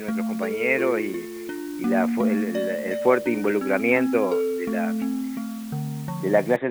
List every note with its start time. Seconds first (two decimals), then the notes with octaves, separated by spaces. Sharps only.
0.08 A3
0.43 A4
0.78 F4
1.14 F4
1.49 D4
1.84 A#3
2.20 A3
2.55 D5
2.91 D5
3.26 D4
3.61 C4
3.96 C4
4.32 A4
4.67 A3
5.02 C4
5.37 A3
5.72 D3
6.08 F3